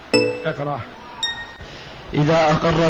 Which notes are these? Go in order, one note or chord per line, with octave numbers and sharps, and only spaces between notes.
A#2 D4 A4 B4 E7
A#6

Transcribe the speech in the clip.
اقرأ. إذا أقر